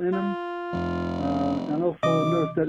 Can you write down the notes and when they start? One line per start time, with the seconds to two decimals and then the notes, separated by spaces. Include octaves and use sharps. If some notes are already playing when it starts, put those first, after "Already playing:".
0.13 F4
0.73 F1 F2 F3
2.03 F#2 C3 E3 C#4 D#5 D6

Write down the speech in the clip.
in them. Uh, and also noticed that